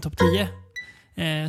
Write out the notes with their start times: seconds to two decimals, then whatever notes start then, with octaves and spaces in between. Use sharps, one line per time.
0.19 F#2 A#4 B4 C6 G#6 A#6
0.76 B6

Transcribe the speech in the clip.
topp 10. Eh,